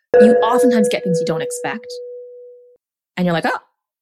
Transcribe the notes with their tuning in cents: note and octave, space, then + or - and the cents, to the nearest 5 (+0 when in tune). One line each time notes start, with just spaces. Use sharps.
B4 -10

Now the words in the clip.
you oftentimes get things you don't expect. And you're like, oh,